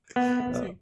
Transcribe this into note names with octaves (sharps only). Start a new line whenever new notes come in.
B3